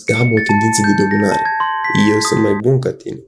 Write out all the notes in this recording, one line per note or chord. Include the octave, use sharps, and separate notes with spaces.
C#7
A6
A5
G6
A#6
A5
G#6
C6
B6
D#6